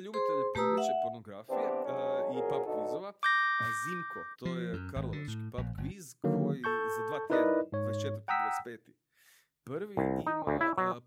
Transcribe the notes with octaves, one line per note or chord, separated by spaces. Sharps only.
G#4 C5 C6
A3 G4 B4 A#5 D#6 E6
E5 F#5
E3 B3 C4 D4 G4
F#3 G#3 C#4 D4
A#1 E2 F#3 G#4 A#4
B1 D3 D#4 F#4 A4
D6 G6 A#6
F3
F#2
G#1
D3
A2
A#1
G1
D3 D#3 F#3 A#3
A4 A5 C#6 G6
D#4 E4 A#4 B4 D5 D#5
G#2 C#5
F#5 G5 A#5 D#6 E6 B6
C2
D#4
D2
E4
F#3